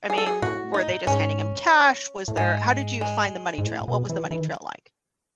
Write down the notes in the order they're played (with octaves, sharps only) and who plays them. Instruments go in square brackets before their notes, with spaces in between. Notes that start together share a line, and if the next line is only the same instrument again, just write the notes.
[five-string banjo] G#4
A4
G#4
[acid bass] A2 [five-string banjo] F#4
[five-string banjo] D#4
[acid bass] G#2 [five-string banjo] C#4
[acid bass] A2
[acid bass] G#2 [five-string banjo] G#3
[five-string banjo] G#3
[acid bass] G#2
A2
B2
E3
E3
D#3